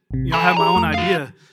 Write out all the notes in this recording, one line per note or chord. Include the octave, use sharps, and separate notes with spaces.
A1 C3
A4 G#5 B5
G4 G#4 D5 A#5
F2 A3 D#6
F#4 F5